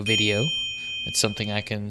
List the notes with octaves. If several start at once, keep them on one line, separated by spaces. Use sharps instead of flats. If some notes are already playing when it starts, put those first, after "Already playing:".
D#7 G7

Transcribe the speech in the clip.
video. It's something I can